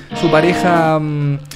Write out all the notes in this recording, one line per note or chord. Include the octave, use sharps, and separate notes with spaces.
C#2 A#3 D#4